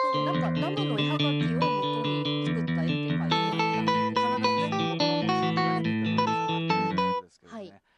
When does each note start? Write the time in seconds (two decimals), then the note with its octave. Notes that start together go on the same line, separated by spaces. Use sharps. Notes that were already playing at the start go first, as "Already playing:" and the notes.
Already playing: C5
0.14 D3
0.35 E2
0.57 D3
0.77 D3
0.98 D3
1.20 D3
1.41 E2
1.62 D3 B4
1.83 D3
2.05 D3
2.25 D3
2.47 E2
2.68 E2
2.89 D3
3.10 E2
3.31 E3 A4
3.52 E3
3.59 A4
3.73 A2
3.88 B4
3.95 A2
4.16 A2 B4
4.37 A2
4.44 B4
4.58 E3
4.72 G4
4.80 E3
5.00 E3 D4
5.22 A2
5.29 F#4
5.43 E3
5.57 F#4
5.64 A2
5.85 A2
6.06 E3
6.18 B4
6.27 E3 A4
6.49 E3
6.70 F#2 A4
6.91 F#2
6.98 B4